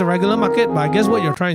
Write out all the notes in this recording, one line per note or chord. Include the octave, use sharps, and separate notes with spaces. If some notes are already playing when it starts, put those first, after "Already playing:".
Already playing: A#4
F2
D#3 A#4
F2
G#4
F2
G#2 F#4